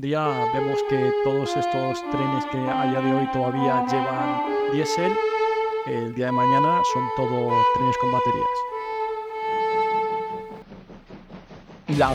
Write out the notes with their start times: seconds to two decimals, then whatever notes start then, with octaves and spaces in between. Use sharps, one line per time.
0.25 A4
0.55 G#4
0.85 G#4
1.46 F4
2.06 D4
2.67 C4
2.97 C4
3.27 C4
3.57 B3
3.88 C4
4.18 D4
4.47 G#4
4.78 A4
6.29 B4
6.90 A4
7.49 B4
7.80 B4
8.71 A4
9.31 A4